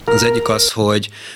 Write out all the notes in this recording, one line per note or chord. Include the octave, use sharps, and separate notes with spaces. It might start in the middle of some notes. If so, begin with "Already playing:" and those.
A#4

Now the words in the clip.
Az egyik az, hogy